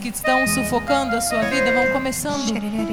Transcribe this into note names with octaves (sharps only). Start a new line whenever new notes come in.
D#5
F5
F5
D#5
C#5
C5